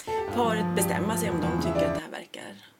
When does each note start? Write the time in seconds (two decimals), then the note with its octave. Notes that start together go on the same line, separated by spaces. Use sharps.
0.07 A4
0.17 G4
0.28 G2 F4
0.44 F3
0.60 F3
0.77 G2 G3 G4
0.93 G2
1.10 F3
1.26 E2
1.43 E2
1.59 C#3
1.65 E5
1.75 G3 D4 D5